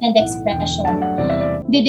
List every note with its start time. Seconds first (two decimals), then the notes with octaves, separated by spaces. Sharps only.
0.18 B1 A2 E3 F#5
0.51 E1 E2 D3 G5
0.85 G2 F#3 A3 D4 A5
1.02 F#5
1.18 E2 C3 E3 G3 C4 D5
1.29 E5
1.41 D5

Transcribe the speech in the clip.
and expression? Did